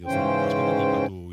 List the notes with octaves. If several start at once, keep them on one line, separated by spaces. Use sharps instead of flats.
G#2 C#3 E3 C#4 C5 G5